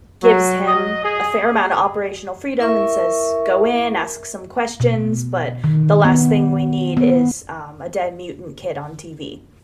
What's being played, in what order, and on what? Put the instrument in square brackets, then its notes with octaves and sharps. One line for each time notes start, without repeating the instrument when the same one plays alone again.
[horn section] F#3
D#5
G#4
[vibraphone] E4 A#4 E5 C#6
[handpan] B2
D#3
B3
B3